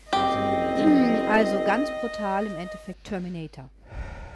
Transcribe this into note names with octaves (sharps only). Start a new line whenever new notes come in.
F#1 C4 G4 D#5